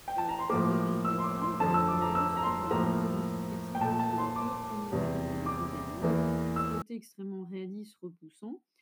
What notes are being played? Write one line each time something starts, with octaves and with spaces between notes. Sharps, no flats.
G5
A5
A#5
C6
A2 F3 A#3 D6
E6
C6
D6
C6
F2 D3 F3 A5
E6
D6
A#5
E6
A#5
C6
A2 F3 A#3 A#5
G5
A#2 A3 A5
A5
C6
D6
E2 C3 G3
D6
E2 E3 A#3
E6